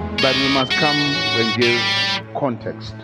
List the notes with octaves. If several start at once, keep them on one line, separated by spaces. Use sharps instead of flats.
C#5 D#5
F#4
G3